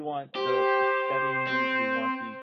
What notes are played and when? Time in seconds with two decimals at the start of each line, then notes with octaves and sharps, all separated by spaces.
0.36 G4 C5
1.47 C4